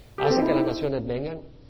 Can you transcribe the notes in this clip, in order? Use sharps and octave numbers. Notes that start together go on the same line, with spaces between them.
G4
A4
C4
D#4
E4